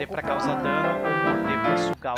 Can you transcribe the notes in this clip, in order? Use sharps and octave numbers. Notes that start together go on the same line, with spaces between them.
D2 E4
D3 A3 C4
G3 F4
D4 G4 C5 E5
E3 G4
G3 A#3 E4
A2 E4
F3 A3 D4 F4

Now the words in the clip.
logo pra causar ela- dano ou morder pra sugar